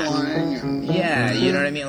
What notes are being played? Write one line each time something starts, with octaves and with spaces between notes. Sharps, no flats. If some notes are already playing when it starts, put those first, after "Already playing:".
C#3
E3
C#3
E3
B2
F#3